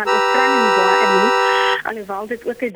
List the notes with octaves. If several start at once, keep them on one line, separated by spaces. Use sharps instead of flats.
G4 B4 A#5 E6